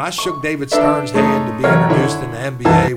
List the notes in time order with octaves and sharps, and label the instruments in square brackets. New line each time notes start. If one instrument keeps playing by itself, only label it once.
[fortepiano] C#6
D4 A4 B4 D5 E5
G#3 A3 C#4 D#4
A1 F#3 A#4 C#5 F6
D3 E4 C#5
C2 E3 B4 A5